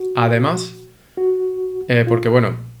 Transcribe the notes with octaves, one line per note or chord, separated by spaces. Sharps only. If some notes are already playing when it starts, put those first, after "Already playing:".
Already playing: F#4
F#4
F4